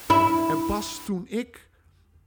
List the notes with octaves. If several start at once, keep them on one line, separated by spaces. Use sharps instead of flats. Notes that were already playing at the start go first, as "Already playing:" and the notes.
E4